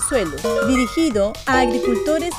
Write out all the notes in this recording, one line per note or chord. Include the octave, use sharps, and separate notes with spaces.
A6
A3 A#4 D#5 C6
C#5 F6
D#6 C7 C#7
F4 B4 D5 G#5 A5
F#4 G4